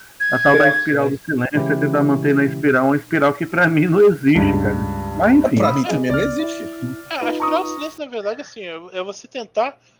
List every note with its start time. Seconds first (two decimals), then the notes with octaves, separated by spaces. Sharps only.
0.20 G#6
1.54 C#3 E3 G#3 C#4 E4 G4
4.35 C#2 G2
5.63 B5 D#6 E6
5.87 G#4 D#5
6.10 C#2 D5 F6
6.40 E4
7.21 D#4 F4 B4
7.40 A#5 C#6 D#6